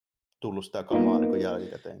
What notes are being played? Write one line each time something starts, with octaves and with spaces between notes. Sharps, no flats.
A#3 B3 D#4 F4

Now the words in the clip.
tullut sitä kamaa niin jälkikäteen.